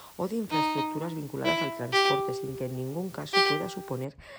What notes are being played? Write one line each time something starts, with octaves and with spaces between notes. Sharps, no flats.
D#4
E4
G4
G4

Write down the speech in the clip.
o de infraestructuras vinculadas al transporte, sin que en ningún caso pueda suponer